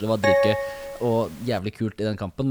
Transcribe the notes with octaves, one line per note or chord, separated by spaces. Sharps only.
C#5 G#5 C#6 A#6